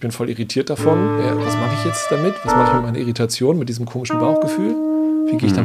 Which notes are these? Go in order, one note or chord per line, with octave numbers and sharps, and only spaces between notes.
A2 D3 D4
D5 E5
D#5
E1 B3 D4 A4 A#4
D#4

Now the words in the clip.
bin voll irritiert davon, ja, was mache ich jetzt damit? Was mache ich mit meiner Irritation, mit diesem komischen Bauchgefühl? Wie gehe ich hm.